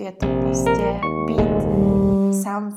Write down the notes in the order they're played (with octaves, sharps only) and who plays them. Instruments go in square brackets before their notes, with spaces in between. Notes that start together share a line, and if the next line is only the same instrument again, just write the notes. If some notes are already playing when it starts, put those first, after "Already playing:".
[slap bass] A#1 [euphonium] C3
[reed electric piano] A#4
[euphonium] D#2 [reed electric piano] C#6
[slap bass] D#1 C2 [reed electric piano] G#3 A3
[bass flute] G3